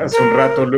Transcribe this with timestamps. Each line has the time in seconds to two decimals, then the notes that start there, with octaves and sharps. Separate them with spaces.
0.12 A#4